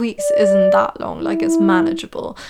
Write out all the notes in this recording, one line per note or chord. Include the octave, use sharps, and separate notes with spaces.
D5
E4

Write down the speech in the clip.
weeks isn't that long, like it's manageable.